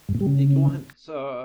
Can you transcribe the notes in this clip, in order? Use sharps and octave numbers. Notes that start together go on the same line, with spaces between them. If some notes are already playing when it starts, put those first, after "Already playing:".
G2
A#2
G3
C#3